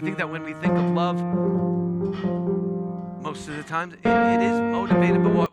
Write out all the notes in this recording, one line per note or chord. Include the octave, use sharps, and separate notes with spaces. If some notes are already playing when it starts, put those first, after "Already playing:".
Already playing: D#3
F3
F3
G3
F3
G3
F3
G3
A#3
F3
G3
G#3